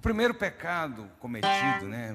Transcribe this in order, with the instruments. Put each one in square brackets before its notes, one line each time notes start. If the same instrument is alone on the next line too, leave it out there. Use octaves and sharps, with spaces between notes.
[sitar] G3 [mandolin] G5 C6